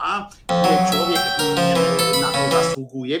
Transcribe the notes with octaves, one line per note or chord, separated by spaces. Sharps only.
F2
F#3
E5
G5
A#4
F3
E3
A4
B5
C#3
E3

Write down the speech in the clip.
a człowiek mm, na to zasługuje,